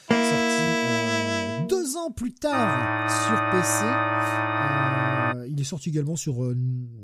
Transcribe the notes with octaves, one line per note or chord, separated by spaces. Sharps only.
A#3 E4
A2 D#4 D5 D#6